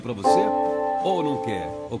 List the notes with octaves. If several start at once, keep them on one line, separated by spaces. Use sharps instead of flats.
C4 D4 A4 G#5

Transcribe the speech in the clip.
para você? Ou não quer? Ou